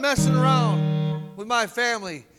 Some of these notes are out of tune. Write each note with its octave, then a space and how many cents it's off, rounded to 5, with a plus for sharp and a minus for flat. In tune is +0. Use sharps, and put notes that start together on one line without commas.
D#3 -15 G3 -45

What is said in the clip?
messing around with my family.